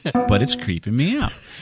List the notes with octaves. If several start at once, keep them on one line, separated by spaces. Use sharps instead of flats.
B3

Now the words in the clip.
but it's creeping me out.